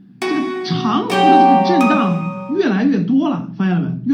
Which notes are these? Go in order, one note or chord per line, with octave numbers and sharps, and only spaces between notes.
F#4
F#3 F#4 G4 G5
D#6